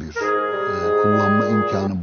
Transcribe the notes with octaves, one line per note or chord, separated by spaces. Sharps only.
A#4
G#2 G#4
G3
G#2
G3
A#2
G3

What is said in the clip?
bir, kullanma imkanı